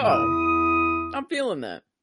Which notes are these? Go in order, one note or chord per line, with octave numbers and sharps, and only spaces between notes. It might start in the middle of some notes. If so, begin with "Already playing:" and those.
E2 E4 D#6